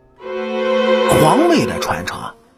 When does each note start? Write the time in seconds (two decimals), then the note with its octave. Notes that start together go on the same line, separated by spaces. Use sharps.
0.24 A3 F#4 B4 C5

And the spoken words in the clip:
皇位的传承。